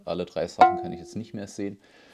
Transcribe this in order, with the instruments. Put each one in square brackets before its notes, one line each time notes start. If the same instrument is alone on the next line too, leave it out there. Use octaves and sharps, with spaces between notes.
[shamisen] F4 E5 F#5